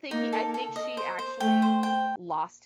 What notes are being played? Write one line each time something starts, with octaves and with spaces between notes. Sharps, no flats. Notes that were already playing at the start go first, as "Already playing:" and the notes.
A#3 D#4
A4
A4
D#5
C5
C5
A3 G5
C5
G5